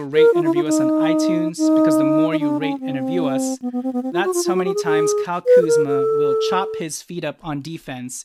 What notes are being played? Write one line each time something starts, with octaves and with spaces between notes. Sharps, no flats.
A#4
F4
E4
F4
D#4
D#4
D#4
D4
C#4
C4
B3
B3
C4
B3
C4
F4
F#4
F4
F4
F#4
G4
G#4
G#4
B4
A4
A#4
A4